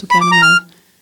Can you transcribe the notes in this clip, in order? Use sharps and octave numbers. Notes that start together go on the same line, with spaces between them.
B5
D6
A#5
F6